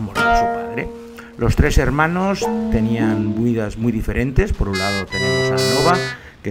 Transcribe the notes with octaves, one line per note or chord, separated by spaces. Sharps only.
A#3 A#4 D#5
A3 A#4 F#5 A5
D4 E4
G#4
C3 B5
B4
B3